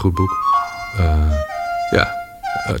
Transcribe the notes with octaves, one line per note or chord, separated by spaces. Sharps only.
C6
D#6
C#6
F5
D#5
G5
F5
G5
F5